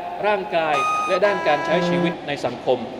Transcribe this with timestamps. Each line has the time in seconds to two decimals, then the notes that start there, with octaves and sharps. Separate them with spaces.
0.74 D#6
1.24 E4
1.70 F3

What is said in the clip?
ร่างกายและด้านการใช้ชีวิตในสังคม